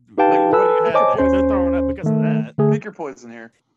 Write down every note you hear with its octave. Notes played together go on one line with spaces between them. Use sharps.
D#4 G4 B4 F5 G5 A5
A4 B4 G#5 A5 E6
C5 C#5 D#5 G#5 A5 D6
D#2 C#4 C5
D#3 A3
D3 A3 G#4